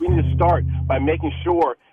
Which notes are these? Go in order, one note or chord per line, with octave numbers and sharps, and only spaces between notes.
E2 C3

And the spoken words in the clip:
We need to start by making sure